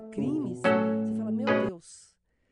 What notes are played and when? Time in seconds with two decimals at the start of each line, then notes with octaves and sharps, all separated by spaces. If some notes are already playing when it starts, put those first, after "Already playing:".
Already playing: A3
0.18 C#3
0.24 B2
0.44 B2
0.64 A2 F#3 C#4 F#4 A4
1.47 B2 G#3 C#4 G#4 B4